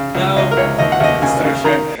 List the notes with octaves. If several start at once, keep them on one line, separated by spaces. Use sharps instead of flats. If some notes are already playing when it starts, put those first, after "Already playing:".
Already playing: C#3
C#2
C#2 D#5
A#4
C#2 C#5
D#2 D#5
F#5
D#2 D#5
C#3 G#5
C#3
D#3 A#5